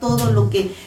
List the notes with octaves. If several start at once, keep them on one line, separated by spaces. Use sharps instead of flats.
C#3
A#3
A2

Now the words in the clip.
todo lo que,